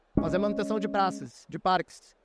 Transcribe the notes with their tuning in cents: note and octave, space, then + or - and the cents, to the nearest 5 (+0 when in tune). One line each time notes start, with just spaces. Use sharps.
G#3 +0 C#4 +0